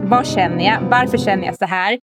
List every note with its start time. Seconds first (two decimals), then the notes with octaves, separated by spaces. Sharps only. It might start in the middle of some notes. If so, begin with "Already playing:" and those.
Already playing: C3 G#3 D4
0.11 C3 D#4
0.28 C3 D#4
0.45 F3
0.51 B3
0.63 C3 C4
0.80 F3 B3
0.98 C3 G#3
1.09 B3
1.15 C3
1.22 B3
1.32 F3